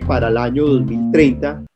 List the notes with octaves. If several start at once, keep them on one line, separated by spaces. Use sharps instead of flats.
E1 C3
B1
C3
A#2
D2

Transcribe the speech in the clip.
para el año 2030